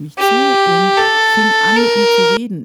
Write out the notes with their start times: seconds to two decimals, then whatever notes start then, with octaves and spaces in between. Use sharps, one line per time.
0.19 G4
0.97 A4
1.76 A#4